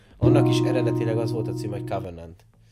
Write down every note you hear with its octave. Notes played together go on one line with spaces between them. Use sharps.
B2 D#4 F4 F#4